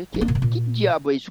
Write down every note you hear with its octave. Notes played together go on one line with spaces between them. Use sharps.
F#3
A#3
A#2
C3
A#2